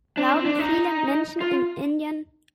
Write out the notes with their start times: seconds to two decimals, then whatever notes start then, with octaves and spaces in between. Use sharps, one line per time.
0.17 D4
0.32 C4
0.46 D4
0.59 D#4
1.41 F4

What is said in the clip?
Glauben viele Menschen in Indien